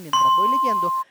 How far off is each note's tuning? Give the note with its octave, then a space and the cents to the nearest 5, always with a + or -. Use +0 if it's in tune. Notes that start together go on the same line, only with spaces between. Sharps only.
C6 +10